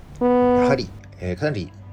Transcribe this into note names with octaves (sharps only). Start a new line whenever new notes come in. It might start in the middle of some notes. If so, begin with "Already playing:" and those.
B3